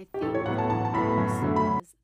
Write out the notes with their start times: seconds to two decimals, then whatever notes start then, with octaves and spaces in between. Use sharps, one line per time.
0.14 G4
0.22 A1 A4
0.35 C#5
0.46 A2 F#3 B3 F#5
0.58 A5
0.70 A1 A5
0.85 A5
0.94 A2 F#3 B3 B5
1.18 F#2
1.42 D3 F#3 A3
1.56 B5